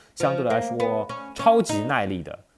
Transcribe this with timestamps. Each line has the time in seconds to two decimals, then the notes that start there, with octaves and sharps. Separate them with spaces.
0.20 F3
0.50 A#3
0.80 B3
1.09 C#4
1.39 C#4
1.69 D#4